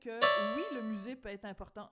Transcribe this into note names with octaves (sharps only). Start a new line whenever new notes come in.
C#5 D5 E5